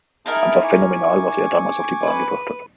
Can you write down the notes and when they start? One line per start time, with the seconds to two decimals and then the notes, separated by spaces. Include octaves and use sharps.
0.26 D#4 E4 G#4 A#4 A5
0.64 G#5 C#6 D6
2.07 B4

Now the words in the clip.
einfach phänomenal, was er damals auf die Bahn gebracht hat.